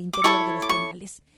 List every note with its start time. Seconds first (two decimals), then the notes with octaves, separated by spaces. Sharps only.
0.13 D6
0.24 E4 A4 C#5 C#6
0.62 D6
0.69 C#6